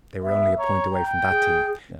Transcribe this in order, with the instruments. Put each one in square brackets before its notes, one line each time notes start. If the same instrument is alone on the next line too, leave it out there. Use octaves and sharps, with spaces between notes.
[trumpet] B3 [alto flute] E5
[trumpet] C#5 [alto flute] A#5
[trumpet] G5
[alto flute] G#4